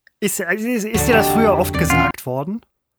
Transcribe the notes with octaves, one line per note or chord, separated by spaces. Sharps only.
D2 D3 F#3
F2 F#3 G4 D#5 G5
D#2 E3 C4 D5
C#4 F4 F#5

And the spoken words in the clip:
ist, ist, ist dir das früher oft gesagt worden?